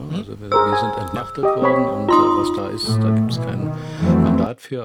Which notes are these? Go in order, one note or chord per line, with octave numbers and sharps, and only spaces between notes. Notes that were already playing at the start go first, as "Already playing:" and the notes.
G#4 A#4 C5 E6
G#5
G4 D#5
C4 C#5 B5
D#4 F4 A#5 C6 D#6
A2 A3
B2 E3
D#3
F2 E3 F#3 A3 C4